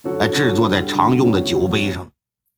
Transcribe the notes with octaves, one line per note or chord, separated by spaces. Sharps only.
D3 F#3 C#4 F#4 A4
D3 F#3 C#4 F#4 A4
D3 G3 D4
D3 G3 D4
E2 C#3 F#3 C#4
E2 C#3 F#3 C#4